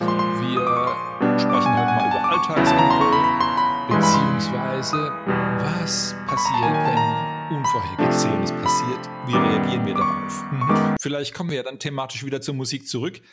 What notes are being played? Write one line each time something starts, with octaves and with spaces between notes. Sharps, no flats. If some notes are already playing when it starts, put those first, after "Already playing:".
Already playing: A#2 F3 G#3
C6
C6
D#6
D6
C#6
C6
B2 G3 B3 D4
D6
C#6
G#5
F#5
G#5
G#5
A5
D6
C#6
E2 C#3 F#3 B3 E4
A5
A#5
C6
C#6
B5
B5
C6
B5
G2 E3 G#3 C6
B5
C6
D#6
E2 B2 G3
C#6
B5
A#5
A5
D#3 F#3 A#3 G#5
G#5
A5
A#5
B5
C3 F3 A3 D4
B5
F#2 D#3 G3 B3 D6
D6
C#6
C#6
F#2 D#3 G#3 B3 D6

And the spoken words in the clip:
Wir sprechen heute mal über Alltagsimpro, beziehungsweise was passiert, wenn Unvorhergesehenes passiert, wie reagieren wir darauf? Mhm. Vielleicht kommen wir ja dann thematisch wieder zur Musik zurück.